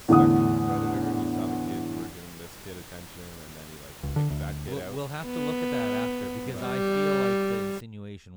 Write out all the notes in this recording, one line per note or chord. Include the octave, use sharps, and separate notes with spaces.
E2 A2 D3 F#5 D#6
C#2
D3
D2
B3
G3